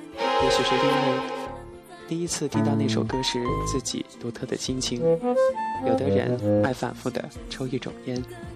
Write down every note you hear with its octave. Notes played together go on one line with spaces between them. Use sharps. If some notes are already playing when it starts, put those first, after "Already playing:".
C4 G#4 A#4 C5 C#5
A2 A3
A#5
G#1 C6
E3
B3
C5
A5
C4
G2
B2
G#2